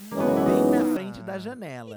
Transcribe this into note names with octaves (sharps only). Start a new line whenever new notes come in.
F#2 E3 G#3 A#3 C#4
B3
F#4
E4
D#4